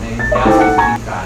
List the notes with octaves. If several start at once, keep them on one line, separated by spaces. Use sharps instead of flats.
A6
D#5 C#6
D#4 E4 A4 C5 G5 D6
A4 F#5 F#6 C#7
G#5 A#5 C#6 G#6